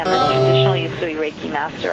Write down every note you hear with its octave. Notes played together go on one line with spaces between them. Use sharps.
F#3
C4
D3
C3